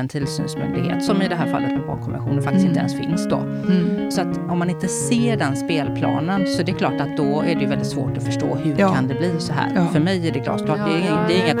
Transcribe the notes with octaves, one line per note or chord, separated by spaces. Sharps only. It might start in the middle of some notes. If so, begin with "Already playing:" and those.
D#3
D#3
C#4
F3
C#4
F3
A#3
C#4
C#4
D#3
A#2
A#2
C#3
C#4
C#3
C#4
C#4
G#3
C#3
G#3
G#3
G#3
C#4
F3
D#3
D#3
D#3
A#3
C#3
C#3
A#2
C#4
C#4
A#2
C#4
D#3
C#4
A#2
D#3
C#4
C#4
G#3
C#4
G#3
C#3
C#3
A#2
C#4
D#3
D#3
A#2
A#2
A#3
F3
A#2
C#4
F3
A#2
A#2
A#3
G#3
C#3
D#3
A#3
F3
A#2